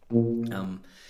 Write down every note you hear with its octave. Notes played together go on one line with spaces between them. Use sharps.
A#2